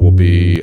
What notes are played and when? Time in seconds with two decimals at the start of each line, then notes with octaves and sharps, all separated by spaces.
0.01 F#2